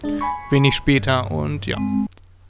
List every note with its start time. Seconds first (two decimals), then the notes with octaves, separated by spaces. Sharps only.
0.04 G#3 D4
0.21 G#5 B5 C#6
0.98 G2
1.75 G#3 C4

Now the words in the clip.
Wenig später und ja.